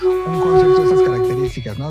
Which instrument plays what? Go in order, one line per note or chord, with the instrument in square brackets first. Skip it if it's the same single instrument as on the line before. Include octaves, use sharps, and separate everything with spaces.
[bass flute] F#4